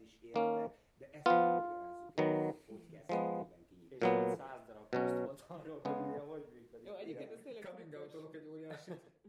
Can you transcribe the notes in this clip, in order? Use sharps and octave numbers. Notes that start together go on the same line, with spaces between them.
D#3 A#3 C#4
F3 B3 F4
D#3 F#3 B3
F3 G#3 B3
A#2 F#3 B3
B2 F#3 C#4
C#3 G#3 B3